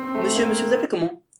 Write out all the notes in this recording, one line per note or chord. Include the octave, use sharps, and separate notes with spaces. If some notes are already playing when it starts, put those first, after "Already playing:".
Already playing: C4
A3
A#3